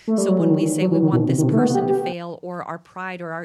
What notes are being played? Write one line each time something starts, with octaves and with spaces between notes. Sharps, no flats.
A3
G3
F#3
E3
D#3
F#3
E3
D#3
B2
C3
D#3
C3
A3
B3
G4
G4